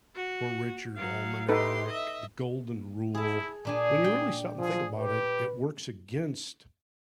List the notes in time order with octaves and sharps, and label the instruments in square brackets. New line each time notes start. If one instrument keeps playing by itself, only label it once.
[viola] F#4
F#3 F5
[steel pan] D#4 A4 B4 [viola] G4 C6
[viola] D#5 E5
[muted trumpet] E4 [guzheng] G#4 A5
[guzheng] A#2 D4 G#5 [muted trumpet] G#4
[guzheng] G5
[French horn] F3 [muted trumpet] G#4
[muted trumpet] G4 [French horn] B4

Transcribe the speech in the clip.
Poor Richard Almanac, the Golden Rule. When you really stop and think about it, it works against